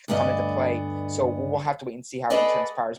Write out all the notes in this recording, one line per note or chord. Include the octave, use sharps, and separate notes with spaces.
D2 G2 B3 D5 D#5
G#4 A4 B4 D5 D#5 F#5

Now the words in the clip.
come into play. So we'll have to wait and see how it transpires.